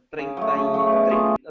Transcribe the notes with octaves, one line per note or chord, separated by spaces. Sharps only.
C#3
F#3 A3
C#3
F#3 A3
B2
A3 F4 G#4